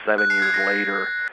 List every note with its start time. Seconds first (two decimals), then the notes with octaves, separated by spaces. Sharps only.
0.18 F#6
0.30 C7
0.42 G#6
0.54 A#6